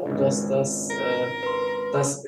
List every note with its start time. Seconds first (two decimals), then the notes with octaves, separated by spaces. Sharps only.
0.06 G#1 C#2
0.90 A#4
1.43 B4 C6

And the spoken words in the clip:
und dass das äh dass,